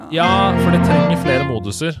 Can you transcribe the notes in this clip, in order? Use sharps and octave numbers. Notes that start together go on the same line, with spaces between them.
F2 C3 F3 A#3 C5
A#4
D4
F4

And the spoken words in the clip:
Og... ja, for det trenger flere moduser.